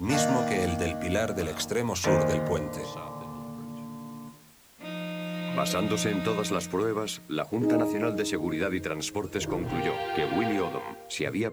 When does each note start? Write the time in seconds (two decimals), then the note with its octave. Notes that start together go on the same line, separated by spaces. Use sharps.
0.09 D#3 A#3 D4
2.04 A#2 D3 D#3 G4 C5 D#5
4.79 F3 D#4
7.61 D#4 G#4
9.63 A#3 F4 G4 A#4 F5 G5